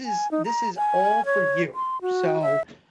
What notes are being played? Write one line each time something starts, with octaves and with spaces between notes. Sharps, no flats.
G#5
D#4
A#5
G#5
C#5
C6
F#4
E5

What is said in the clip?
is this is all for you. So,